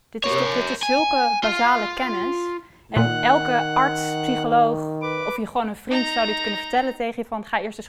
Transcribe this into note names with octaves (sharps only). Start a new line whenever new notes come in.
A#4 C#5
G#5
F4
A#2 D#3 F#5 F#6
B4 D6
D#4 A#5